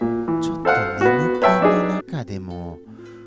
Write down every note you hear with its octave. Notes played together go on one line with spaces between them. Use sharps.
A#2
E3
A4 C5 F5 F#5
B3 F#4
B4 C#5 E5 G5 A5
D4 D#4 G#4